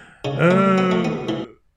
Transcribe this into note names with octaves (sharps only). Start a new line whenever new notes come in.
C#3
A3
B3
A3
B3
E3